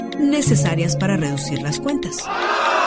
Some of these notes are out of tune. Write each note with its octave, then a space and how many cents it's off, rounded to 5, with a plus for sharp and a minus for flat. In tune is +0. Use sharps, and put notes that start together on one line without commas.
D3 -30